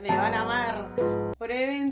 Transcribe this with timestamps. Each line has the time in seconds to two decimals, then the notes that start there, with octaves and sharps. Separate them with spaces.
0.08 G#2 F#3 B3 A5
0.98 G#2 F3 G#3 B4